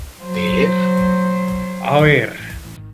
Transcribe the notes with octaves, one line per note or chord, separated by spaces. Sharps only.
F#3 C5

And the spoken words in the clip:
A ver. A ver,